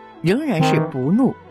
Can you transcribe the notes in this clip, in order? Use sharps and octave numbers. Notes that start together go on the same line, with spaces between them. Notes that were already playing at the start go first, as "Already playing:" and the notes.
D#3 C4
E3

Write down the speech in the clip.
仍然是不怒；